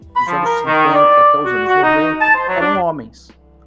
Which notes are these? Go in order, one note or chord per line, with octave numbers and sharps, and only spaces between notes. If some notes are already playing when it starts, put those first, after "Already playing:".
B5
F3
A#4
D#3
D5
F#4
F#4
D#4
A5
C5
F#3
D4